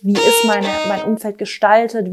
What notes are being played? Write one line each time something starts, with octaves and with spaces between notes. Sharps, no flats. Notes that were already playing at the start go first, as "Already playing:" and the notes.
A#4
D#4